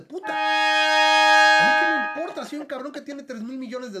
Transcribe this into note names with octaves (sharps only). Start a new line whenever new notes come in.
D#4 G#5